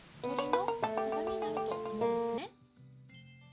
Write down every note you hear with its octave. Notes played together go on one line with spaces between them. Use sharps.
B3
C#5
B4
A#4
A3 A4
G4
G4
G4
G#4
G4
F4
F4
A#3